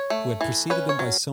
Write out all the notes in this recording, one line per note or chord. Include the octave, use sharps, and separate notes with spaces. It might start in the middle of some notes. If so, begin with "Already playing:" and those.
Already playing: C#5
A3
E3
C#4 B4
C#5
F#3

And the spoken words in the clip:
who had preceded him by so